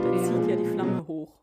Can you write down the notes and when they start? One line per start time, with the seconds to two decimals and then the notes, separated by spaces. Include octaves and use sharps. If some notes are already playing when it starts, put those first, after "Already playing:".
Already playing: B2 G3 B3 D4 F4
0.32 A#2 F3 G#3
0.83 B2 F#3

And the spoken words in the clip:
Der Ja. zieht ja die Flamme hoch.